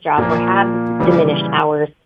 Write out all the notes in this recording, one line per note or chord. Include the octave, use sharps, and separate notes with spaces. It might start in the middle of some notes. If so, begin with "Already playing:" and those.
A#2 F3 A#3
C#3 E3 G3